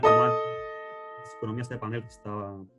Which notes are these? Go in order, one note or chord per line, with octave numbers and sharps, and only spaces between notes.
A4 D#5 D#6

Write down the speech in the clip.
κομμάτι της οικονομίας θα επανέλθει στα